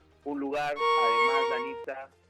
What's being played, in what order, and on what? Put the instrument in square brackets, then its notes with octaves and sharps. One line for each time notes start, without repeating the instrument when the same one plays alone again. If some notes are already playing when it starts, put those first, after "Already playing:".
[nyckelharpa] A#4 [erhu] C#6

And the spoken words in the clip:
Un lugar, además, Danita,